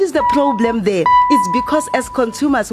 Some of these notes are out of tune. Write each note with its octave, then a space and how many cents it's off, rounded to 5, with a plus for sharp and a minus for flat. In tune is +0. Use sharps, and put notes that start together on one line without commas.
B5 -25
B5 +5